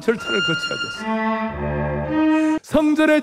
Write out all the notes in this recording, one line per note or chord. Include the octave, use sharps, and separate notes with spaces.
F6
A3
D2
D#4